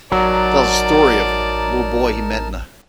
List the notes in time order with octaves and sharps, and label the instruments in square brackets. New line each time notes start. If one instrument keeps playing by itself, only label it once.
[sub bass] A1 [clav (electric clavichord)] F#3 [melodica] D#4 A#4 A5 [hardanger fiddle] D5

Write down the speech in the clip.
tells a story of a little boy he met in a